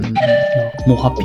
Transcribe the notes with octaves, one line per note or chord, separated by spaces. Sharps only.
G5
D#5
D5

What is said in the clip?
なるほど。もうハッピー。